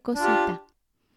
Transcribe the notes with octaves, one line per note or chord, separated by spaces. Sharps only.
D4 F4 G4